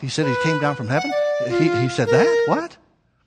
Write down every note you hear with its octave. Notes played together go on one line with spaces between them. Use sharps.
B4
F#5
D5
F4
A#4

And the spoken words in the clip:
He said he came down from heaven. He, he said that? What?